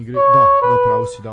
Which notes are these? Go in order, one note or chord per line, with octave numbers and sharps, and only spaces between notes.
C#5
B4